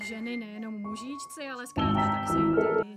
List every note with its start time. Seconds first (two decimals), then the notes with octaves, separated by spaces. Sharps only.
0.01 C7
0.84 C#6
1.76 G#1 G#2 A5 E6 G7
1.95 G5 A#5 E6 B6
2.27 G#1 E3 E6
2.53 A4 A#4 F6